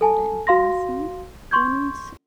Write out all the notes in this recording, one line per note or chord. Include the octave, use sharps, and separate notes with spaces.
A4 G#5 A5
F#4 F5 C6 A#6
C6 C#6 G6 G#6